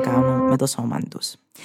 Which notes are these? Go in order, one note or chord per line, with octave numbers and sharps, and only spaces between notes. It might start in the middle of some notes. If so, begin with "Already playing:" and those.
Already playing: C4
C4
C4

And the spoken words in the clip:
κάνουν με το σώμα τους.